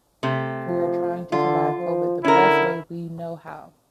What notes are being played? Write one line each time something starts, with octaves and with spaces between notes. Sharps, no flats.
C3 A3
F3
D3 F4
F3
D3 C#4 E4 A#4